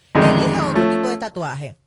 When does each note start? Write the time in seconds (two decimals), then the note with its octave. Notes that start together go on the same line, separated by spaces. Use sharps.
0.15 A1 F2 D3 D#3 G#3 D#4
0.74 F3 A3 C#4